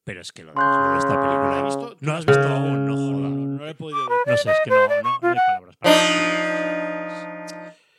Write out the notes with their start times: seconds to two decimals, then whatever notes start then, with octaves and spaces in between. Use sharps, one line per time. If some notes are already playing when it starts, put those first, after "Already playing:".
0.57 C#3 C6 F#6 G6
2.28 C#3
3.93 D6
4.09 B4
4.26 D5
4.46 D#5
4.69 C5
4.89 D5
5.04 C#6
5.22 F4
5.36 F#5
5.84 F3 D4 D#4